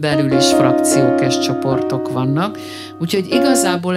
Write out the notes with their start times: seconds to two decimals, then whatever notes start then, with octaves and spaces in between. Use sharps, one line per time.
0.11 D#4
0.31 C#4 F4
0.51 D#4
0.91 C#4 F4
1.71 D#4 F#4
3.32 C#4 F4